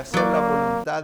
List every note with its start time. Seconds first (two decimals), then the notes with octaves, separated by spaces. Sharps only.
0.14 F#3 A#3 D5